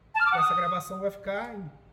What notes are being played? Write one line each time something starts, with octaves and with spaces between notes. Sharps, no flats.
A5
F6
D6
F#5
D#6